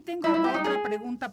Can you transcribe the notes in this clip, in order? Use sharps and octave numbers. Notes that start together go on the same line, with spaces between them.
E4
E4
G4
D#4
G#4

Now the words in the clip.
tengo otra pregunta